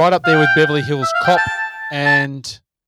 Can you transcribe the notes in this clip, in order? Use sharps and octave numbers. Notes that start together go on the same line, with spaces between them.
F5
G5
E5
F5
G5
A5
A5